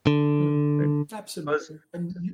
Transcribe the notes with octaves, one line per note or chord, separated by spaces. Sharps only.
D3